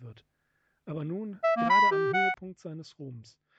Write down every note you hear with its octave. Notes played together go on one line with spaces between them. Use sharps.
E5
A#3
B5
G4
F#5